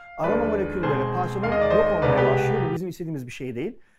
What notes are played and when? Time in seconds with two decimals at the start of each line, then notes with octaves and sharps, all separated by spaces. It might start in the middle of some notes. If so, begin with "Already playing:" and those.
Already playing: F5
0.23 D#2 D3 F3 G#3 B4 D5
0.83 B1 B2 G#3 C4 G#4 C5
1.43 D#2 D#3 G#3 F5
1.52 D#5
1.61 D5
1.70 C5 D#5
2.02 C2 B2 G#3 B3 B4 D5
2.17 G4 B4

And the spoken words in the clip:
aroma molekülleri parçalanıp yok olmaya başlıyor. Bu bizim istediğimiz bir şey değil.